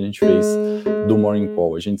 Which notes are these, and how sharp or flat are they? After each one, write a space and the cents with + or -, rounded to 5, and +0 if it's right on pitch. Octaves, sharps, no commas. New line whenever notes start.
G#3 +25
G#3 +30